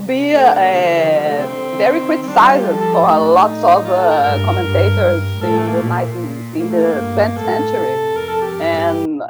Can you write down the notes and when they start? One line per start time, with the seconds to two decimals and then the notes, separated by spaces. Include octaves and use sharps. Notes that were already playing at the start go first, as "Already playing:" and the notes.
Already playing: C3
0.33 A3
0.45 D4
0.59 A#3
0.72 D3 G3
0.85 F3
0.98 D#3
1.10 C3 F3
1.17 G3
1.24 A3
1.37 C4
1.49 D3
1.89 D#3
2.23 C4
2.28 G3 D4
2.41 F4
2.54 G4
2.68 F3 A4
2.80 A4
2.93 G4
3.06 A2 D#4
3.19 D4
3.32 D#4
3.75 D#4
3.85 F4
3.98 A4
4.11 A#4
4.23 G2 A#4
4.64 G2
5.02 G2
5.41 A2 A4
5.58 A3
5.68 A#3
5.80 A#2
6.58 A2 A#3
6.70 A3
6.82 A#3
6.98 G2
7.37 A2 A4
7.76 C3
8.16 F2 A#4
8.28 A4
8.42 G4
8.54 G2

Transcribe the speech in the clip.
be uh, very criticized for lots of uh, commentators in the 19 in the 20th century. And